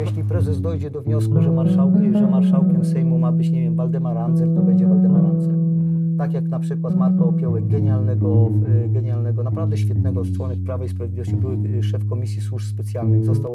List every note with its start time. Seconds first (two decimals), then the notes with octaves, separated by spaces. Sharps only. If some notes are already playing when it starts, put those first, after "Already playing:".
Already playing: G#2
0.34 F#2
1.07 A2
1.32 D3
1.36 E3
1.65 F#3
1.94 G#3
2.15 G#3
2.24 F#3
2.53 E3
2.61 F#3
2.69 E3
2.96 E3
4.28 E3
4.57 F#3
4.86 F#3
5.10 D3
5.15 E3
6.90 F#3
7.19 E3
7.48 G#2
7.70 A2
7.77 G#2
8.21 G#2
8.33 A2
8.46 G#2
8.65 A2
9.52 G#2
9.96 F#2
11.27 G#2
11.38 F#2
11.48 G#2
13.02 A2
13.31 C#3